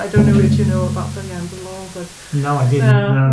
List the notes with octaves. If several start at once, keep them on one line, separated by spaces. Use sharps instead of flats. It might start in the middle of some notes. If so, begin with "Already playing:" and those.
F#2 C#3 G#3 A3